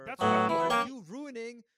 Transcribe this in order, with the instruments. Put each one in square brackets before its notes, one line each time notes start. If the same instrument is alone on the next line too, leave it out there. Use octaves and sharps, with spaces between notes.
[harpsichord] A2 B3 [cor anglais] F#3
[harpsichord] E3 [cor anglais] E4
[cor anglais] A#3 [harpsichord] C#5 G5 C#6